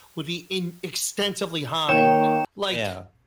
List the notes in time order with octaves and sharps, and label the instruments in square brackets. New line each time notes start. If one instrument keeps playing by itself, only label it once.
[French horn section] D#3 A#3 [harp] C#5 G5 E7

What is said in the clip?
would be in extensively high. Like Yeah.